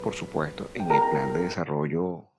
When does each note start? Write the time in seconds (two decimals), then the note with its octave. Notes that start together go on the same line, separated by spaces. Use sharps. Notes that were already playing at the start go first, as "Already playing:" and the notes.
Already playing: F#2 B4
0.80 G5
0.90 A#4 A#5